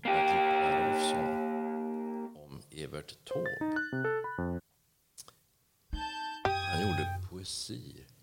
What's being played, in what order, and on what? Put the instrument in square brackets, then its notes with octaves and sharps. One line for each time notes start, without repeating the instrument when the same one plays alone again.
[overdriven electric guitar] A#3 G4
[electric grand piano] C5
A6
D#4
F#6
C3
A4
B5
F2
[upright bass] D#4 [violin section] A5 G6
[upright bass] F#2 [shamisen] G4 [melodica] G5 [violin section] D#6 G#6